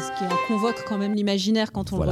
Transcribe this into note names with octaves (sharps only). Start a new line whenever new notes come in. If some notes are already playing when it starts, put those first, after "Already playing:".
Already playing: C4 G4
G4 C5
G4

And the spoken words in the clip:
Ce qui en convoque quand même l'imaginaire quand on Voilà.